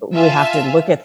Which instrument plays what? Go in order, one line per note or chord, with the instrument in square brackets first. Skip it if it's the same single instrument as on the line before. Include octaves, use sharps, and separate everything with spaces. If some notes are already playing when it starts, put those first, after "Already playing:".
[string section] F4 E5 F5 G#5 A5